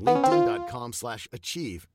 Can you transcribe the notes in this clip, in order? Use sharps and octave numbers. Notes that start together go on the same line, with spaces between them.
B3
C#4
C4
F4